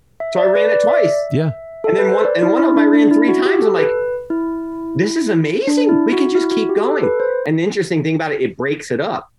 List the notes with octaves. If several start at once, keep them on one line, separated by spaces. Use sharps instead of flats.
E5
D5
B4
D5
D5
E5
A4
B4
C5
D5
E4
E4
D4
D4
E4
F#4
G4
A4
B4
E4
D4
E4
F#4
E4
F#4
G4
A4
B4
C5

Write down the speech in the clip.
So I ran it twice. Yeah. And then one and one of them I ran three times. I'm like, this is amazing. We can just keep going. And the interesting thing about it, it breaks it up.